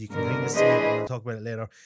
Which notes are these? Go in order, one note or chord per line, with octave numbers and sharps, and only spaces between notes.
G2 B2 D3 A#4
E3 D4 G#4 B4 C5 D#5